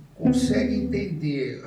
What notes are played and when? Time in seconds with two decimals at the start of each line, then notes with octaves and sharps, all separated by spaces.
0.25 D#2 B3 C4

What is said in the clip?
consegue entender